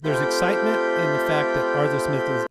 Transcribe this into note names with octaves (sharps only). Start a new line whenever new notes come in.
A3 C4 F4 G4 B5 G6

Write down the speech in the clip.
there's excitement in the fact that Arthur Smith is